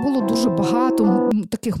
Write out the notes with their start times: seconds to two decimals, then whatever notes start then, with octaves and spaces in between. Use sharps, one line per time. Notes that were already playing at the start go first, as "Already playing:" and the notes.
Already playing: F#3 A5
0.20 C4 E4
0.62 F#3
1.03 B3 D4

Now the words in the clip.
було дуже багато таких